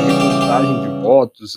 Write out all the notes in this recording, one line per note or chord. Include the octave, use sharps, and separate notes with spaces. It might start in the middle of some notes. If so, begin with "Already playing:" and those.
Already playing: C#3 E3 G3 B3
G4
G4
G4
G4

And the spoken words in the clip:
recontagem de votos,